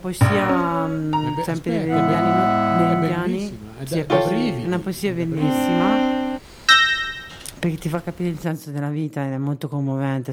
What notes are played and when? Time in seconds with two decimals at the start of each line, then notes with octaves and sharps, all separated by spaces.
0.21 A#1
0.49 C#4
1.13 A#5
1.89 A2 G#3 B3 E5 F#5
4.10 F4 G4 A4 C#5
5.39 C4 D4
6.69 E6 G6 A#6